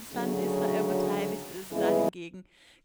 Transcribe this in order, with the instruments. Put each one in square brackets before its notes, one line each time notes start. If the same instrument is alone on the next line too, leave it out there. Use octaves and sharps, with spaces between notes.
[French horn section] D2 C#3 F#3 A3
F2 C#3 E3 G#3 B3